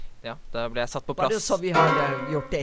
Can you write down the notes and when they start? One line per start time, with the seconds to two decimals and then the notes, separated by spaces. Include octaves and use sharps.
1.74 D#3 G3 A#3 E4 G4 B4
1.87 C4 C#4